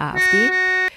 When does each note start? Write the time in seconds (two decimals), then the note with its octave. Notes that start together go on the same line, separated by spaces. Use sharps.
0.15 F#4
0.50 F#4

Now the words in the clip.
AfD.